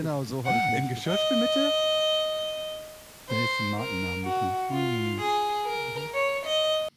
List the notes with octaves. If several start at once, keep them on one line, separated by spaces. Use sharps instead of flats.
F#5
D#5
C5
A#4
F#4
F4
G#4
A#4
C#5
D#5